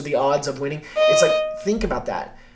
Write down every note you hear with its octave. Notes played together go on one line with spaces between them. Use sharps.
D#5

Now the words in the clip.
are the odds of winning. It's like think about that.